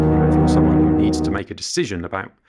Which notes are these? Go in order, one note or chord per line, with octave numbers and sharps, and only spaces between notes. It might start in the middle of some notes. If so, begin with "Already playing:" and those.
Already playing: D#2 D#3 F#3 B3